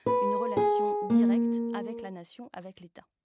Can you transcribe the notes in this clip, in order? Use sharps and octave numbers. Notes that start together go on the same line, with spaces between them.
B4
G#4
A#3